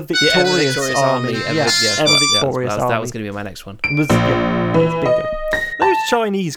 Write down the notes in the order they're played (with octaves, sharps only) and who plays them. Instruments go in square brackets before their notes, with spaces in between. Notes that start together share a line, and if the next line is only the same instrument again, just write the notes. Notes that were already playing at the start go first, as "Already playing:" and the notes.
[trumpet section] F#5
B4
D#5
C4
F4
D6
[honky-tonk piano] D7
A#1
E3
D#5
A#6
A5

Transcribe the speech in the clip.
victorious, Yeah, ever victorious army. Ever, yeah, yeah ever right. victorious that was, army. That was going to be my next one. It was yeah, yes, bingo. Those Chinese